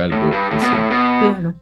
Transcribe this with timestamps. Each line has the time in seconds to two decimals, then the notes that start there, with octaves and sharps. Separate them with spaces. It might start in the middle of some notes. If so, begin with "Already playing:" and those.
0.12 A2
0.32 G2
0.51 A2
0.62 B2
0.72 A2
0.90 B2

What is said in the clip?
algo crucial. Claro.